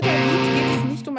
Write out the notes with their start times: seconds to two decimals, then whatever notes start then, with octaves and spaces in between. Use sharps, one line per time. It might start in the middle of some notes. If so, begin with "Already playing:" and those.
0.03 C3 A#3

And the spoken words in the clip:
David geht es nicht um